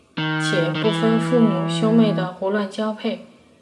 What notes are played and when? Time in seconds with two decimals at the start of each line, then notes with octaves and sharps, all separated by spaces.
0.18 D#3
0.75 D#3
0.84 E3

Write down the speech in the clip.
且不分父母兄妹的胡乱交配，